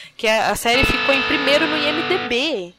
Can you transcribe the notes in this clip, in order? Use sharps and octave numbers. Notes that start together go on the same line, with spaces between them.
B3 A4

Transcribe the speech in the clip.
Que a, a série ficou em primeiro no IMDB.